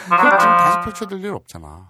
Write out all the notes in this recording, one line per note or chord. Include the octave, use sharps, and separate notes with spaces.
F3
F#3
D4
G3
F3